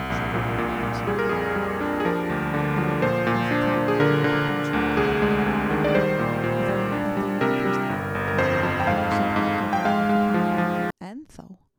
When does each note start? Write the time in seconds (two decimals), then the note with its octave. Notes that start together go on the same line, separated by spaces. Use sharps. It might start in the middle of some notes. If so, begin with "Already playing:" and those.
Already playing: C2
0.10 A#1
0.34 A#2
0.58 A#2
0.83 A#2
1.07 G3 G#4
1.19 A#4
1.29 F2 G#4
1.56 G3
1.80 D4
2.00 G#4
2.05 F3 A#4
2.30 D2
2.54 D3
2.78 F3
3.02 A#2 C5
3.27 A#2
3.51 D4
3.75 A#2
3.88 G#4
4.00 D3 A#4
4.24 D3
4.48 D3
4.73 D2
4.97 C2 G#4
5.22 G#3
5.46 C3
5.71 D#3
5.84 D5
5.95 G3 C5
6.19 A#2
6.44 A#2
6.68 G3
6.92 D4
7.17 G3
7.41 C3 A#4
7.65 G3
7.90 G1
8.15 G1
8.28 A#4
8.38 F2 C5
8.63 F2
8.80 G5
8.87 G#2 F5
9.11 G#2
9.36 G#2
9.60 G#2
9.73 G5
9.85 G#3 F5
10.09 G#3
10.34 F3
10.58 F3